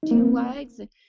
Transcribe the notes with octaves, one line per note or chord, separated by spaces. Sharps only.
D#4
A#3
C4